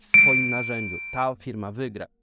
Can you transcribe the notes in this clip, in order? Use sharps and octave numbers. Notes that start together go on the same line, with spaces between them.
D7